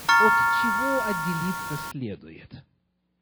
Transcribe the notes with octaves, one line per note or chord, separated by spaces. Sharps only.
A#5 C#6 F6 A6 C#7